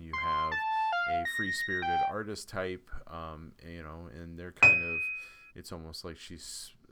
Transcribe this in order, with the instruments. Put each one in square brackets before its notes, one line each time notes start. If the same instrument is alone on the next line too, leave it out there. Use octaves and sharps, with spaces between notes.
[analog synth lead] C6
A5
F5
A#6
G5
[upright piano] D#7